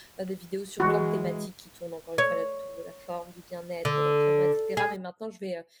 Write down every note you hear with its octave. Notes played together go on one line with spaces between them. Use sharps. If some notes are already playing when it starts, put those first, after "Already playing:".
E3 G#3 F#4
C#5
D3
G#4